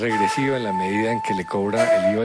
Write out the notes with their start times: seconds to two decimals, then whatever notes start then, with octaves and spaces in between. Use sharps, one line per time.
0.10 A5
0.29 A5
1.77 E5
2.02 E5